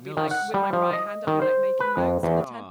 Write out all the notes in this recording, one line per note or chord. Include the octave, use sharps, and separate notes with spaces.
D#3
F#5
G3
F3
D#5
D#3
C5
B4
F2
E2